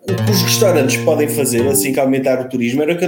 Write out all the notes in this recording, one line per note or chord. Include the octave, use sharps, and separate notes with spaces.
A#2
A2
A#2
G2